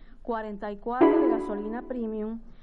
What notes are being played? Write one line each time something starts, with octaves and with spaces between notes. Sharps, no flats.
D4 E4 F#4 G#4 B5